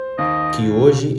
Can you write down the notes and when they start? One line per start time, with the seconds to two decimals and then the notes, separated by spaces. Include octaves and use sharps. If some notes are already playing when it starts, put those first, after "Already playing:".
Already playing: C5
0.18 D#2 D#5